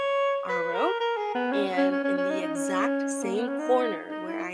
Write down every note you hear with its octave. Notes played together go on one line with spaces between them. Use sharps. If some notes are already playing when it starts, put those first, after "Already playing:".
Already playing: C#5
B4
A#4
A#4
G#4
B3
C#4
C#4
C#4
C#4
C#4
D#4
D#4
C#4
A#3
B3
C#4
D#4
D#4
E4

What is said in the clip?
our room. And in the exact same corner where I